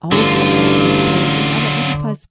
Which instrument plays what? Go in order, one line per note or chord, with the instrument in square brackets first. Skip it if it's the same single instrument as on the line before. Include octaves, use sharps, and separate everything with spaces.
[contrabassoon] A1 [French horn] G2 [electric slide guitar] D3 [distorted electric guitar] F#3 F4